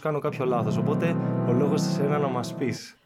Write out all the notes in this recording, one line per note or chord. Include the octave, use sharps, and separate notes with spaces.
B2 D#3 E3 F#3 A3 C4